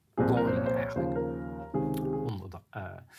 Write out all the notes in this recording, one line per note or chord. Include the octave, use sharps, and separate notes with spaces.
C2 A#2 F3 G#4
A#4
C5
C#5
C5
C#5
D#2 C#3 F3 C5
A#4
C#2 C3 D#3 G#4
G4
G#4